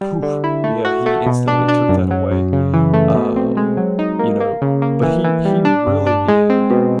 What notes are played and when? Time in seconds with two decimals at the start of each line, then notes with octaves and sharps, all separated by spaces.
0.01 G3
0.23 D3
0.44 E4
0.64 A3
0.85 F#4
1.06 A3
1.26 B2
1.48 D4
1.68 D4
1.89 F#2
2.11 F#3
2.31 F#2
2.53 C#3
2.73 E3
2.93 A3
3.15 B2
3.36 C4
3.57 G#3
3.77 F#3
3.99 D#4
4.19 A#3
4.40 A#3
4.62 C#3
4.82 A#3
5.03 E3
5.24 E3
5.45 G3
5.65 D4
5.87 G2
6.07 D4
6.28 G#3
6.50 C4
6.70 B2